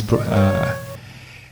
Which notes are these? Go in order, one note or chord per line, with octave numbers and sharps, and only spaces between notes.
D5
D#5
B3
A#4
C#5